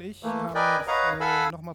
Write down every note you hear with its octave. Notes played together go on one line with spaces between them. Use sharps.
E3 A3 A#3
A#4 B4 D5 D#5 G5 G#5
B4 C#5 D#5 F5 F#5 A#5
A4 F5 F#5 G#5 B5 E6